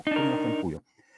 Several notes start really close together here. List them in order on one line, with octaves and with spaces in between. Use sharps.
D#4 D4 A#4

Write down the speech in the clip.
które następują.